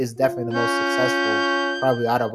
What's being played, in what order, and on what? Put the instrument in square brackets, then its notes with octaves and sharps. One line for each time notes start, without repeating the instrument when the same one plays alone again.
[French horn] F4
[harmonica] C#4 [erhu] G6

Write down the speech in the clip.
is definitely the most successful, probably out of